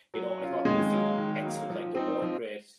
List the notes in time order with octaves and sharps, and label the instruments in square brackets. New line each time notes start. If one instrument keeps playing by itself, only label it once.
[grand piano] F#3
C#4 F4
[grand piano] D#3 [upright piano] G#3
[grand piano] F#3 A#3
D#3
F#3 A#3
F3
C4 D#4
F3